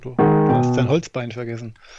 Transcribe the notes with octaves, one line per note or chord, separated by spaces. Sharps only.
D#3 G#3 F#5
B2 G5